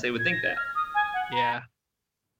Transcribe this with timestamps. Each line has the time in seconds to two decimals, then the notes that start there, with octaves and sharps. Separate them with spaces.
0.19 G#6
0.31 A#6
0.43 G#6
0.56 F6
0.76 D#6
0.95 G#5
1.14 F#5
1.33 A#5